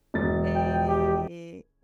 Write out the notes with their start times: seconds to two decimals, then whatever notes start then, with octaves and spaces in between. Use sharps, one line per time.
0.14 E1 A6
0.55 G5
0.87 G4